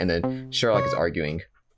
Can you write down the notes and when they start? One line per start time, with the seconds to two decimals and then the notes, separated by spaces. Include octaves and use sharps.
0.23 C3
0.74 C3 C#5